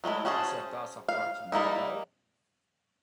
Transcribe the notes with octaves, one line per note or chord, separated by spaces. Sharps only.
F#3 G#3 A3 E4
C#4 F#4 G#4 C5 A5
F5
G3 A#3 D#4 E4